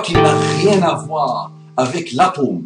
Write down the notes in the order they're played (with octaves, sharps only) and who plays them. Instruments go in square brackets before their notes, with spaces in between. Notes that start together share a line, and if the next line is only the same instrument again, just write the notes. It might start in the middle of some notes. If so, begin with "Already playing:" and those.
[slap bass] A2 D#3 [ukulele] G4 [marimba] A4